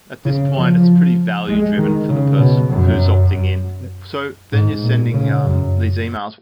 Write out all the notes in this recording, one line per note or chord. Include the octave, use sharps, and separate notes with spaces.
C#3
F3
G#3
D#3
C#3
B2
F#2
G#2
A#2
C#3
F#2